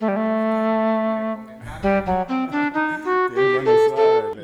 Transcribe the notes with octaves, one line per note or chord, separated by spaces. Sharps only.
A3
G3
A3
G3
F#3
C4
D4
D#4
F#4
G4
A4
A4